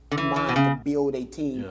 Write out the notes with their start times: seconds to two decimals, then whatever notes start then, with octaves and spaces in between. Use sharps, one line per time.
0.11 D3
0.17 E3
0.36 E3
0.49 B2
0.56 C#3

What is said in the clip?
mind to build a team Yeah.